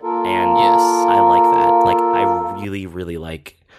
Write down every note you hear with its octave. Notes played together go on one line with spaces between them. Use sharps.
A#3 F4 A4 A#4